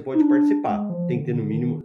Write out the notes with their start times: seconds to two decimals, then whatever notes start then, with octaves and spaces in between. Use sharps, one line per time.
0.15 D#4
0.21 D4
0.69 G#3
0.90 F3
1.09 D3
1.24 D#3
1.30 D3
1.50 D#3